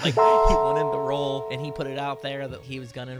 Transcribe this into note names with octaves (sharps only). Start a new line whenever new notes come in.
A4 E5 F#5 A#5 C6 E6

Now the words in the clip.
like he wanted the role and he put it out there that he was gunning